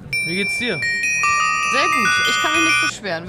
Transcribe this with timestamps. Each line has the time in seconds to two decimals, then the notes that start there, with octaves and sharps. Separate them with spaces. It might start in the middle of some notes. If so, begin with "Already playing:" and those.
0.13 D7
0.82 A#6
1.03 D#7
1.23 D6
1.40 D#6
1.63 E7
1.92 C7
2.05 F#6
2.25 G7
2.55 D#7
2.69 D7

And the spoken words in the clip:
Wie geht's dir? Sehr gut. Ich kann mich nicht beschweren.